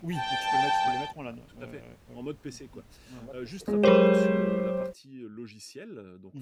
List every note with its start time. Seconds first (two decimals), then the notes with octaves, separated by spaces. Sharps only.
0.15 G5 A5
3.68 G#3
3.84 F#3 G4 A#4 C5 C#5 E7